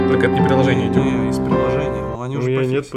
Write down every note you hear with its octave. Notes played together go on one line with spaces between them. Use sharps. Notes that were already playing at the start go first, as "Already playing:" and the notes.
Already playing: F#2 F#3 C4 G4 G5
G5
F#2 F#3 C4 A4 A5
C2 C3 G3 C4
C2 C3 G3 C4 C5 C6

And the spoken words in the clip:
Да. Так это не приложение не, YouTube. Не, из приложения. Но они У уже меня нет пофиксили.